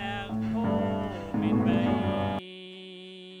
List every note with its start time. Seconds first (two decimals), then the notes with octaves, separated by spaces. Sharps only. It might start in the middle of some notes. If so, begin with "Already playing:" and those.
Already playing: A2
0.29 A2
0.64 G2
1.34 G#2
1.43 A2
1.52 B2
1.60 A2
1.69 G2
1.86 F#2
2.04 G2